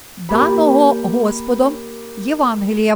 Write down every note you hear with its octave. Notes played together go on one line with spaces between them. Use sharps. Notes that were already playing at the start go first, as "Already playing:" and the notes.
A#3 G4 B5